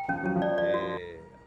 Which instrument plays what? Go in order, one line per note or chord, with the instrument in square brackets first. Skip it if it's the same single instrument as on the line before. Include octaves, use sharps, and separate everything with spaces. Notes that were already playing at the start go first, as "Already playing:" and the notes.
Already playing: [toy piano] G5
[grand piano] F3 [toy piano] C#4
[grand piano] F#3 [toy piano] C#4
[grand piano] F3
[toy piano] D5
D5
F#4